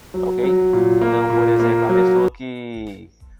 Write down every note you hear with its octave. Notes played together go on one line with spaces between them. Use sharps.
F#3
F#3
A#2
A#3
A#2
A#3
F#3